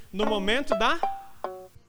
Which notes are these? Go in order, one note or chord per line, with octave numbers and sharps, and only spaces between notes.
C#4 D#4
E5
G5
F#3